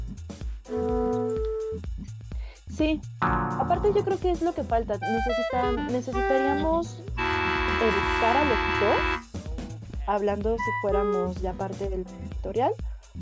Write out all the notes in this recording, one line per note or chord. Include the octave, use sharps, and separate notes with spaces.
B3 A4
A#2 D3 F3 F#3
G5
E5
C5
G#4
D4
G4
D#2 E4 F#4 A5
B5
G#4